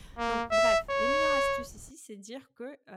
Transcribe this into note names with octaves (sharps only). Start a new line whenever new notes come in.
A#3
E5
C#5